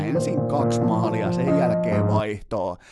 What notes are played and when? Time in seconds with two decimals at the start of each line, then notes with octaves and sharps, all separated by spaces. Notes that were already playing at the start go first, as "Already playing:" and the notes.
Already playing: D#3
0.15 A#2 C5
0.37 A#2
0.59 A#2
0.81 F3
1.03 F3
1.25 F3
1.47 F3 D#5
1.69 F3 D#5
1.91 G#2 D#5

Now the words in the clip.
Ensin kaksi maalia, sen jälkeen vaihtoa,